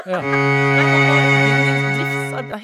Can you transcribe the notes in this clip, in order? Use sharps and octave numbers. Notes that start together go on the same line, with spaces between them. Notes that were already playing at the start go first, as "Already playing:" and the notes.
C#3 F#5